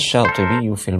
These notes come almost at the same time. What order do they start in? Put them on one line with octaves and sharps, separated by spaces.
C5 A4 A#4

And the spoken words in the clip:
asy fil